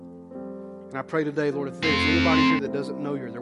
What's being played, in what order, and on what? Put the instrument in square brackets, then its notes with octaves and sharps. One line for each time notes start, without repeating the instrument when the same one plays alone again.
[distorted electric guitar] C4 F5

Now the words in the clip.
And I pray today, Lord, if there's anybody here that doesn't know you or they're